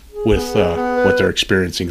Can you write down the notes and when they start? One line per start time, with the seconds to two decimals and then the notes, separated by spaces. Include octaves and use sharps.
0.12 G#4
0.33 B3
0.54 G#4
0.75 B3
0.97 B4